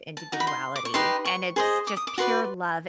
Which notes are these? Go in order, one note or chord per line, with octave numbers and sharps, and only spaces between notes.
A5
D#4 F#4
B5
C6
D6
C#6
D#4 G4 B4 C6
C#6
G#4 C5 D#5
D6
D#6
D6
F#4 B4 D5 C6